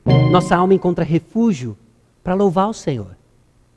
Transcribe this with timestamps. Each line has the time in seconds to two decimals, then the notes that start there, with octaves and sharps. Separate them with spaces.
0.06 D#2 C3 D#3 F#3 C6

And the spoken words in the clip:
nossa alma encontra refúgio para louvar o Senhor.